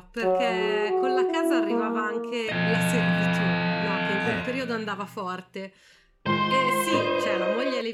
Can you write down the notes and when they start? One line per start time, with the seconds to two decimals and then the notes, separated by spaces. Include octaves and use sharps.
0.23 F#3
0.59 G#4
0.88 F#4
1.29 E4
1.70 A#3
2.49 B2 F3 A4 D#5
6.26 D#3 G#3 F4 C5 C6
6.92 D4 B4 D#5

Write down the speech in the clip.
perché con la casa arrivava anche la servitù, no? Che in quel eh. periodo andava forte. E sì, cioè la moglie li